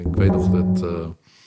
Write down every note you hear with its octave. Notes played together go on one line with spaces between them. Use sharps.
E2
G2
F#3